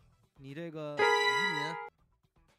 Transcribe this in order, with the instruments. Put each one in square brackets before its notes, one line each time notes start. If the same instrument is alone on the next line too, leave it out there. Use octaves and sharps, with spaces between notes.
[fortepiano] G#4 A#4 [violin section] B5 B6